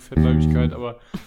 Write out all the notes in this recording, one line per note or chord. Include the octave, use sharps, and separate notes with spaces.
D#2